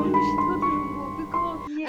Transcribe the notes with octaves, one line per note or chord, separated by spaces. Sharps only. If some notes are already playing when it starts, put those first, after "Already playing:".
Already playing: G2 D#3 G#3 C6
B5
C6
C#6
C6